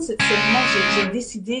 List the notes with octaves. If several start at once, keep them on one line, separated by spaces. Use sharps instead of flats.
G#3 C#4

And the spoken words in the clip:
c'est vraiment, j'ai décidé